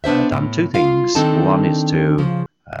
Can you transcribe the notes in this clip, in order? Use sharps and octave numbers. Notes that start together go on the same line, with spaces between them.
B3 D4 C5 E5
A2
F4 F5
D#3 C4 D4 D#4 A4 A5
C#3 F3